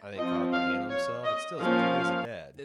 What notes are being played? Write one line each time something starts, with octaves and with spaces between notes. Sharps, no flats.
F3 C4 D#5
F5
C#5
D#5
F3 A#3 C#4 F5